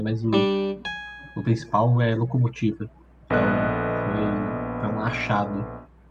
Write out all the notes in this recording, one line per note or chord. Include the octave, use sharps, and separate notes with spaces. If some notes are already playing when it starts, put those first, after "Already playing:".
G3 D4
G#5
A#1 B3 A4 D#5 F#6